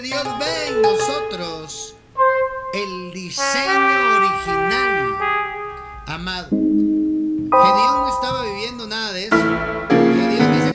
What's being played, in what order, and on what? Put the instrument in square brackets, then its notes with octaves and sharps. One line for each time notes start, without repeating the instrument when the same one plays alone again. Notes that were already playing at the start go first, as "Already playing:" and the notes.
[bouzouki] C4
G#4
B4
A4
G#5
G#4
[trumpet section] C5
[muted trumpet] C#4
G4
G4
G#4
[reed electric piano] G#3 C4 D#4
C5 G5 B5 D#6
[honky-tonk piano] A1 A3 E4 F6 B6
C#3 F3 A#3 G#4
G#1 B3